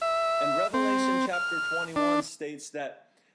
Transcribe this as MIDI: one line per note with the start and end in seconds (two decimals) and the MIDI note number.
0.02 0.67 76
0.74 1.26 60
1.33 1.85 89
1.96 2.20 62